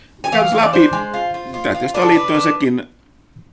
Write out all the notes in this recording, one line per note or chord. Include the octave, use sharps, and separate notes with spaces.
G#5
E3 F5
E3
D5
D4 C5
G#3
F4
F4
F4
F4
D4 B4
A4
D4 B4
D4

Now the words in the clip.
käytäisiin läpi täytiosta liittyen sekin